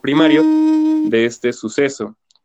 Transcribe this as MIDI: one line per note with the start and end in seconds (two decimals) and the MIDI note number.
0.13 1.07 63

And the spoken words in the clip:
primario de este suceso.